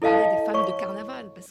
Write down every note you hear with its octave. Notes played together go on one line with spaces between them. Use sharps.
E4 A4 D#5 F5 A5
C#5 C#6